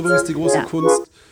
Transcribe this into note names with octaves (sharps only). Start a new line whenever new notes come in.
F4 G#4 C#5 F6
F4 G#4 C#5
D4 F4 G#4 B4 C#6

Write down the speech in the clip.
übrigens die große Ja. Kunst